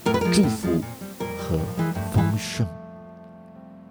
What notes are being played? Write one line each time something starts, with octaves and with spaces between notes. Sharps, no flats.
A2 A#4
B4
F3 G#3 A#4
A2
F3 G#3
A#2
G3
A#2 A#4
G3
G2
E3 G#3
G2
E3 G#3